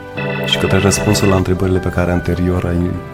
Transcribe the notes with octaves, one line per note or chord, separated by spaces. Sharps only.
C#3 G3 B4 E5 A5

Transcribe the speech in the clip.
Și către răspunsul la întrebările pe care anterior ai